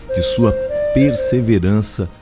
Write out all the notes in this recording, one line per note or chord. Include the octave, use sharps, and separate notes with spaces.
C5
C5
D5
C5
D5
C5